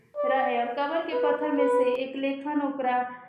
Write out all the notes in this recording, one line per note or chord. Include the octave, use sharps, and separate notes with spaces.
D5
B4
B4